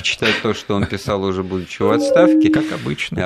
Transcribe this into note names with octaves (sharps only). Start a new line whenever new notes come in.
A#4
D4
C#5
C5
D#4